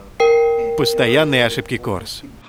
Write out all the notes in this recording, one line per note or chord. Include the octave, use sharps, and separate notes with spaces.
A#4 G5 C7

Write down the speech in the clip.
постоянные ошибки Корс.